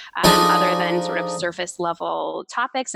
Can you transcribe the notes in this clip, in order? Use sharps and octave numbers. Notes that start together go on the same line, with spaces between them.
F3 D4 D#4 G#4 A4 D#5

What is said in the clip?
um, other than sort of surface level topics.